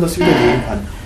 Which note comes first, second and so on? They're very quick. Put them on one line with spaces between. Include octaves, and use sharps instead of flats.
D#4 A#3 F#4 D4